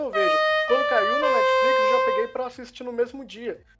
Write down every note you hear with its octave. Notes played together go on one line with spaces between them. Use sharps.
D#5
D5
C5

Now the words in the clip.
eu vejo. Quando caiu na Netflix, eu já peguei para assistir no mesmo dia.